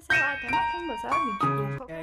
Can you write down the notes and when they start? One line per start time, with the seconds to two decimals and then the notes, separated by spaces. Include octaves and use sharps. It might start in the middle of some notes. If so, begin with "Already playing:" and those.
0.10 G6 A#6 C#7 D#7 E7
0.49 A#5 D7
1.12 C#6 D7
1.41 C#3 D#6